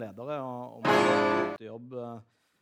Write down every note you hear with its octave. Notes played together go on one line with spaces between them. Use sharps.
G#1 G#2 C3 F3 D4 E4 G#4